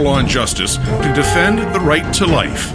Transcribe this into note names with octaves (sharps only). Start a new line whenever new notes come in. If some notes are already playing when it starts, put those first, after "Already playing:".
F3
E3
C#3
C3
A#2
G#2 G4
G4
G2 G#4
F2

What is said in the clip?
Law and Justice to defend the right to life.